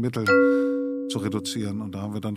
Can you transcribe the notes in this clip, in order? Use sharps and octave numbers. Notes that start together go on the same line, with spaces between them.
C#4 B4 F6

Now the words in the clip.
Mitteln zu reduzieren. Und da haben wir dann